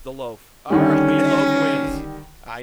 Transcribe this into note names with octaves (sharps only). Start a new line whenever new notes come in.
D3 D#3 G3 C#4